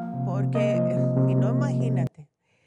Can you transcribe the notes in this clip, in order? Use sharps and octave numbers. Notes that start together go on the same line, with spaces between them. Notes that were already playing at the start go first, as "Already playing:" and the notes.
Already playing: F3 A#3 F5
C3
C3
A#3 D#5
F3
C3
C3
A#3
F3
C3